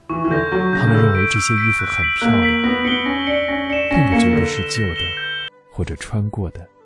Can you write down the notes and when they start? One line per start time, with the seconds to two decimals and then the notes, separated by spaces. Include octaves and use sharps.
0.09 E3 C#6
0.24 E3
0.30 D3 G6 A#6
0.52 F#3 C#6
0.73 C#3 G6 A#6
0.87 C#3
0.94 D3 E6
1.15 B6 D7
1.36 E6
1.57 B6 D7
1.79 F#6
2.00 B6 F#7
2.21 A#3 F#6
2.42 B6 F#7
2.64 B3 A#6
2.85 B3 C#7 G7
3.06 C#4 A#6
3.27 D4 C#7 G7
3.48 C#4 A#6
3.70 D4 C#7 E7
3.91 C#4 A#6
4.12 A#3 C#7 E7
4.33 D3 A#6
4.54 E7 G7
4.75 A#6
4.96 E7 G7
5.17 G6